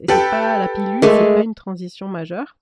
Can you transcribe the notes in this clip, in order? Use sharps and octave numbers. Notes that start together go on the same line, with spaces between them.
G4 A4 B4 G5
G#3 A3 G#4 A#4